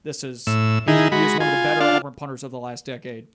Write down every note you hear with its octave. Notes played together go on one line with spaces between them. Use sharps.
A2 E6
D#3 D#4 E4 G#4
G#3 F#4 B5
F4 G#5
D4 F4 F5